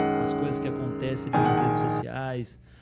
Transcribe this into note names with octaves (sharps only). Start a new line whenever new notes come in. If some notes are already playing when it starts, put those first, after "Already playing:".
Already playing: F#2 D#3 G#3 F#5
A#1 G#2 D#3 G#3 G#5
F#5
G#5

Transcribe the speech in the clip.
as coisas que acontecem ali nas redes sociais,